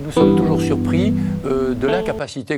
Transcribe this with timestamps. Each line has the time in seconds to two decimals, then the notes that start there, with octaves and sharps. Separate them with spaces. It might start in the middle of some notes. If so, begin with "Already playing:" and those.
0.16 G2 E3 B3
1.88 A3